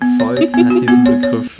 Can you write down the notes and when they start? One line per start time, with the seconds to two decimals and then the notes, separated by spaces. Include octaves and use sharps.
0.02 B3
0.20 C#5
0.37 C#5
0.54 B3
0.70 F#4
0.88 B3
1.06 C#5
1.23 C#5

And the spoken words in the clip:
folgt, hat diesen Begriff